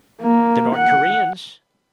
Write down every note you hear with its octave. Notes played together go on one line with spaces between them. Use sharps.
A#3
F#5